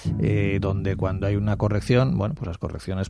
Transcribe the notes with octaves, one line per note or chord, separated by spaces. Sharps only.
D#2 G#2 C#3 E3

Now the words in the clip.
eh, donde cuando hay una corrección, bueno, pues las correcciones